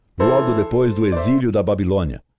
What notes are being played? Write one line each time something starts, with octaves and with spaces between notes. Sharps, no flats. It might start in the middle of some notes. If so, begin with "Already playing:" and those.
E3 A4 C5
D5
C5 E5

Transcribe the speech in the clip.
logo depois do exílio da Babilônia.